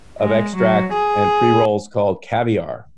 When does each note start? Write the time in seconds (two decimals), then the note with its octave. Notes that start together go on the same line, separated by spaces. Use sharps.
0.20 G#3
0.56 F#3
0.93 G#4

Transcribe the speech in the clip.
of extract and pre rolls called Caviar.